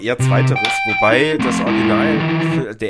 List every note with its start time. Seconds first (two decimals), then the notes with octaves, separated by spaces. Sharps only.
0.20 C3
0.56 G5
1.11 D#4
1.39 A3 C4
1.67 G#3 E4
2.17 D#3 E3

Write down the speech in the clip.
eher zweiteres, wobei das Original, der